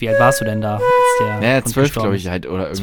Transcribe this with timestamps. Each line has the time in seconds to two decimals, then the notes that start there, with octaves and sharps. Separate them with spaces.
0.09 C#5
0.79 B4